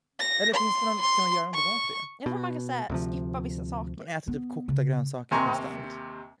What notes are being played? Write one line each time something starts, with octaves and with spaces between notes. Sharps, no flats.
A#6
C6
C6
C#6
B2
D2 C3 F3
B3
C#3
D#2 C3 G#5 A#5 C6 C#6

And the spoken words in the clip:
Eller finns det någon, kan man göra någonting åt det? Jag tror man kan säga skippa vissa saker. Man äter typ kokta grönsaker Ja, konstant.